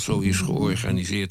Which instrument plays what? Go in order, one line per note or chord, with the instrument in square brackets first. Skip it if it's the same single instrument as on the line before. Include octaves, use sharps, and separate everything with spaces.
[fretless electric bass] C#3 E3 A3
F#2 F#3 G#3
D3 F3 F#3
E3 C#4
A#2
A#2 B3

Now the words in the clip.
zo is georganiseerd